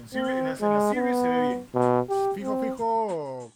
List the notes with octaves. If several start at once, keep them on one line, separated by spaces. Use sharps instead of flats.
C4
G#3
B3
B2
G4
C4